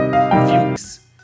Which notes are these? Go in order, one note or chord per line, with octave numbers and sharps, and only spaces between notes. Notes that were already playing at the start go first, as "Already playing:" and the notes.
Already playing: C3 D#3 G3 D#5
F5
C3 D#3 G3 G5
F5